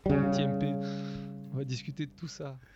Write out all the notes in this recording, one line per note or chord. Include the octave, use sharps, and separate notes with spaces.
C#3 G3